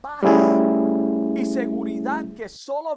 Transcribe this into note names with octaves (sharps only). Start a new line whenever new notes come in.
G3 A3 C#4 E4 G#4